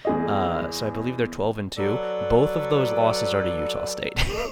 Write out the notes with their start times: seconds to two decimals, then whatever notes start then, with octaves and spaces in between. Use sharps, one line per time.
0.05 E2 G#4 D#5
1.78 F#3 A4 B4 D5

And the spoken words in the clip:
Uh, so I believe they're 12 and 2. Both of those losses are to Utah State